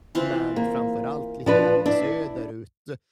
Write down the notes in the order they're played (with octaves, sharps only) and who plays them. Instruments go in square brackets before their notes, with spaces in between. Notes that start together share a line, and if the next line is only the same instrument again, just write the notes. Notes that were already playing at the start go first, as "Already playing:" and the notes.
[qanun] E3 C4 F4
[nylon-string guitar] A#3
F3 D4 B4
[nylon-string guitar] D4 [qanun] E4